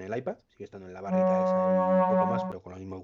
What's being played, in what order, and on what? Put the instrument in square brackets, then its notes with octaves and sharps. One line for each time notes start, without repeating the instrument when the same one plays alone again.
[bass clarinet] F#3